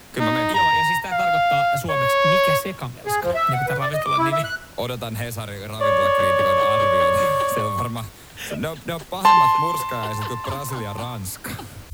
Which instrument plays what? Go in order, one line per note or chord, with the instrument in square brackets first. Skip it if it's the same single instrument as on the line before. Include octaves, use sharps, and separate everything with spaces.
[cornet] D#4
A#5
F5
C#5
[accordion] G#4
F3
E5
F#5
B4
D5
D#5
D6
E4
E5
F#6
[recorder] C#5 [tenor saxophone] D5 [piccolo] C#6
[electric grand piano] A5 C6